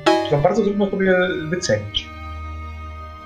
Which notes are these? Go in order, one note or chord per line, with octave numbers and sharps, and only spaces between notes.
E4 F#4 D#5 G#5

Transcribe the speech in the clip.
którą bardzo trudno sobie wycenić.